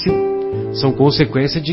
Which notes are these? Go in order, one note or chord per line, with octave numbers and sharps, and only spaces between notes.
C#4 G4
A2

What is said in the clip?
se, são consequência de